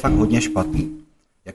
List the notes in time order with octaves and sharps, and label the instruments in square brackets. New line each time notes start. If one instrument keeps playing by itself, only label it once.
[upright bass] D#4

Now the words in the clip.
fakt hodně špatný. Jak